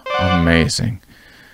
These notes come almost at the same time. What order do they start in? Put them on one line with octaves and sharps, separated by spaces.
C5 D5 F#5